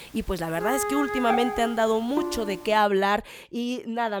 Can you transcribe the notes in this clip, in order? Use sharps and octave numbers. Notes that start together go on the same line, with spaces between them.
G#4
F#5 G5
D4 F4